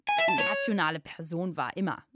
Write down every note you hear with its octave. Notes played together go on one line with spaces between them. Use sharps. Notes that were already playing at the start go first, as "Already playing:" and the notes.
G#5
E5
A5
C#5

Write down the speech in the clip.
rationale Person war, immer.